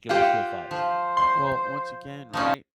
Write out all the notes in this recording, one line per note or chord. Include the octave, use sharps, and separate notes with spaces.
F4 G4 C5 F#5 G5
F3 C5
C6
F3 G3 C#4 D#4